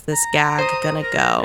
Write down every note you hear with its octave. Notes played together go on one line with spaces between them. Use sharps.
A#5
C5 D#6
A#4 A#5